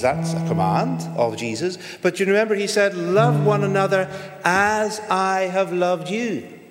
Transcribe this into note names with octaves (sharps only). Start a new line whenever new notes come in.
E3
D3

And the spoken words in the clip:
That's a command of Jesus. But you remember, he said, Love one another as I have loved you.